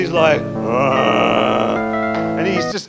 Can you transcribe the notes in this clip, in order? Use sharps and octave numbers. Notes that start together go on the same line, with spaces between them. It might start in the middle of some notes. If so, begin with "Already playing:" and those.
Already playing: C#3 F3
A2 D5
A2
E5
A2 D#5
A2
A2 F5
E5
F5
E3
B3 D#5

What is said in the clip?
he's like, Ugh. and he just